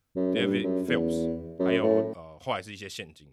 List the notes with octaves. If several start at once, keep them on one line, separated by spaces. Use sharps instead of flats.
F#2
A2
G2
F#2
E2
F#2
A2